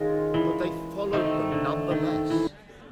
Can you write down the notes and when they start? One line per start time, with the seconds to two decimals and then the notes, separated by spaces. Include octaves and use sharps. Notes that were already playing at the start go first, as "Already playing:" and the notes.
Already playing: D#3 G#3 C#4 F4 A#4
0.34 E3
1.13 D#3 A3 C4 D#4
1.52 D3
1.91 D#3
2.30 E3